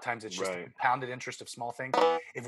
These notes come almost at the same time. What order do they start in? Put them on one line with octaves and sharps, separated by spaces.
B3 F#3 E3